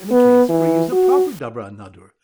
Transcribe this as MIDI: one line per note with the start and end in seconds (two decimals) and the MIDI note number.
0.11 0.42 59
0.49 0.83 52
0.92 1.24 66